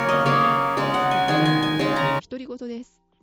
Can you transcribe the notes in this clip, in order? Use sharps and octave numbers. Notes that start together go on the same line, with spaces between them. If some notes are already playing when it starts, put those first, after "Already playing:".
Already playing: C#3 F#3 A#3 A#4 C#5
D#5
C#3 A#3 C#5
C#3 G#3
F#5
G#5
D#3 G#3 G#5
G#5
G#5
C#3 G#3
A#5